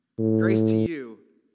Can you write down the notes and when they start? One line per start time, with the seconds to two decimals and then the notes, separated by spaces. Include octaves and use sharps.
0.18 A2